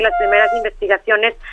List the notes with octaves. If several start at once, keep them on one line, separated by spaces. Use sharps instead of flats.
F5